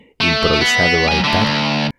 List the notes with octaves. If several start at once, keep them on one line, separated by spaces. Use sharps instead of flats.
A3
B3
F#3 G#5
D3 A3
D2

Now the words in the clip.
improvisado altar